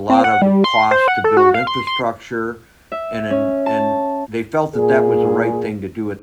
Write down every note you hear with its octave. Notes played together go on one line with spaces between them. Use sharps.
C4
F#5
G3
C6
C5
F#5
A4
F#4
F5
C6
C6
E5
C#4
A5
A#2 G#4